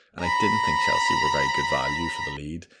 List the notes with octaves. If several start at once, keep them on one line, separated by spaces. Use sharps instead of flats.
A#5 B5